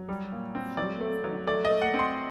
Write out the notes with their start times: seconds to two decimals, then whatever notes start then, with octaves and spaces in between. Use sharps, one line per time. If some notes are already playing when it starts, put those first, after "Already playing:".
Already playing: F#3
0.09 G3
0.32 A#2
0.55 C4
0.77 F#3 D5
1.01 A3
1.24 F#3
1.47 A3 D5
1.65 D#5
1.70 A3
1.82 F#5
1.94 C4
1.99 C6